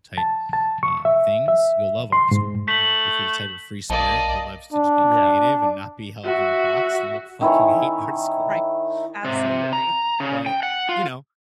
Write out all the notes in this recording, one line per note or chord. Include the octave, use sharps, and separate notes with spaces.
A5
A5
C#6
E5
E5
C6
G#2
A3 B6 F#7
B1 A#3 D5 D#5 A5
D4
F#4 E5
D#3 E4 C#5 G#5
C3
A#5
C#3
G5
F#5
F4